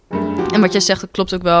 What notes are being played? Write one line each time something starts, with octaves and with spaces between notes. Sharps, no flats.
F#1 G2 A3
F3 F#3 F#4 G4